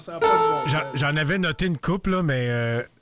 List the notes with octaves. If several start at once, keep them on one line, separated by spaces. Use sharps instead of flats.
A4 A#4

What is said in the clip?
Ça n'a pas de bon. J'en avais noté une couple, là, mais euh,